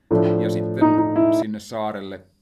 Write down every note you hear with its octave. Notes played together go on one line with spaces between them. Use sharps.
A2 F3 A3 D4
D#4
D#4
E4